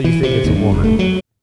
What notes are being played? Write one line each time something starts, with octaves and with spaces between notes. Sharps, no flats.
E3
C3
D#2
G2
F1
A3
F#3